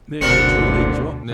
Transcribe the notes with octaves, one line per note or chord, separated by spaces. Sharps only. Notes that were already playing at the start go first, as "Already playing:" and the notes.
F#1 D2 B2 D3 C4 D4 A#4 C#7